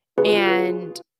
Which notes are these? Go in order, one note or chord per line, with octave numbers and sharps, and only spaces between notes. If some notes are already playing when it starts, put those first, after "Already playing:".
F4 F#4 G#4 B4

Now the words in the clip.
and